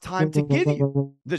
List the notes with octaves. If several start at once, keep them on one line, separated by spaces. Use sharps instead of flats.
D#3
D3
C#3
D3
C#3
C#3